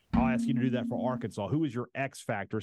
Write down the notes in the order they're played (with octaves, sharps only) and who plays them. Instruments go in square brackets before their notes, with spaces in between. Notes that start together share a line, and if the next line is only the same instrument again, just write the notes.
[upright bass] A#3 C4